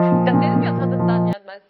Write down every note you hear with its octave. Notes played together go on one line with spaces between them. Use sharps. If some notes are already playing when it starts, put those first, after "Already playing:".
Already playing: F3 D#5
A#2
A#2
A#2
F3
F3